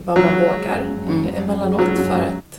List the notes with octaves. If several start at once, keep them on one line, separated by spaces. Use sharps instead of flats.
F3 F#3
G#3
G#3
F#2
F#2
F#2
F#2
F#2
G#3
F#2 F#3
F#2
F#2